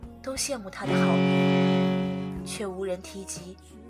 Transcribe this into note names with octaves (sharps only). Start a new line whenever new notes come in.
C#3 F#3